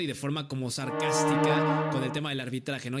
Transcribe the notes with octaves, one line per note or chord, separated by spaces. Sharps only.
D#3 D4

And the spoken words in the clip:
Y de forma como sarcástica con el tema del arbitraje, ¿no?